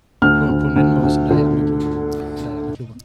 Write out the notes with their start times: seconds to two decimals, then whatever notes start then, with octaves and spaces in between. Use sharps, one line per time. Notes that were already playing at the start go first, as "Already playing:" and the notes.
0.22 D2 F6
0.49 D2
0.76 D2
1.03 D2
1.31 D3